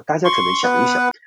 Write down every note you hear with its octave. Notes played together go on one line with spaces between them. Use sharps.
C6 C#6
B3 B4 F#5